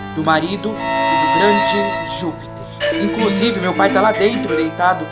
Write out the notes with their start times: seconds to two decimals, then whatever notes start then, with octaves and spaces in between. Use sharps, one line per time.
0.81 E5 A#5
2.81 D5
2.93 E4
3.18 G3
3.41 A#4
3.62 F#3
3.74 D#4
3.88 C4
4.14 E5
4.32 C4
4.48 A#4